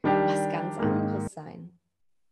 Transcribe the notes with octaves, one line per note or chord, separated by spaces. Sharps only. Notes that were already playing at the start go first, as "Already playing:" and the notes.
D#3 G3 D4 G4
G#2 D#3 A#3